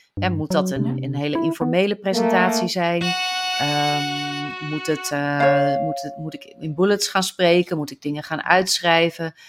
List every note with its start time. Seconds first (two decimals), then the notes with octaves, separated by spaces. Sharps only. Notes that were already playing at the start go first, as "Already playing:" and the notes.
0.17 G2
0.50 F#3
0.76 C3
1.35 E4
1.62 B3
2.12 A3 A#3
3.02 F#4 F#5
5.40 C#5 F5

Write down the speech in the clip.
Hè, moet dat een, Ja. een hele informele presentatie zijn? Ehm, moet, het, eh, moet, het, moet ik in bullets gaan spreken? Moet ik dingen gaan uitschrijven?